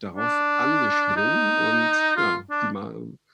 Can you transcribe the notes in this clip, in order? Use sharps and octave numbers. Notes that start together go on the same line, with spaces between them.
D4
D#4
F4
D4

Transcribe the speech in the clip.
darauf angesprungen und ja, die, Ma